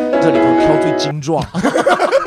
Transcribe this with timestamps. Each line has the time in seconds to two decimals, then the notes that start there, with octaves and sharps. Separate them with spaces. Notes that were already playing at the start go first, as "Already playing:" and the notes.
Already playing: B3 D#4
0.13 C#4 E4
0.35 E4 G#4
0.57 D#4 F#4